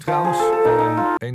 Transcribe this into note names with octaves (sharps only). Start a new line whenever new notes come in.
F3
G#4
A4
A4
D#4
D#4
F4